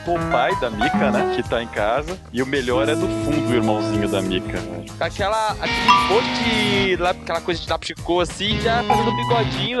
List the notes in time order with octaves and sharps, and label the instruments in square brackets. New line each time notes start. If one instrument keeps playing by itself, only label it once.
[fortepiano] E3
F5
B5
F#5
G#2
F#4
[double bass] A2 E4
[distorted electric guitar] B2 A#4
[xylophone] B5 D6
[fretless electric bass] D2 C3 E3 [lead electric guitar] G#3
[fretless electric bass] B2 A#3 [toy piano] G#5 [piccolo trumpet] B5
[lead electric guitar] C#2 C3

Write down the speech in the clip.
com o pai da Mika, né? Que tá em casa. E o melhor é no fundo o irmãozinho da Mika. Aquela, aquele monte de. lá- Aquela coisa de lapchicô assim, já fazendo bigodinho,